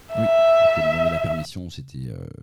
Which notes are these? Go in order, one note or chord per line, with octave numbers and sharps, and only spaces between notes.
E5